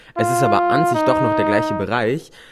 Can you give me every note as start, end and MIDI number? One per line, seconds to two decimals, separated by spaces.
0.17 0.92 65
0.95 1.82 63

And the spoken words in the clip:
es ist aber an sich doch noch der gleiche Bereich,